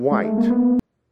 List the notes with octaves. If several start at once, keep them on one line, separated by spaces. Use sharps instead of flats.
G#3
A3
A#3
B3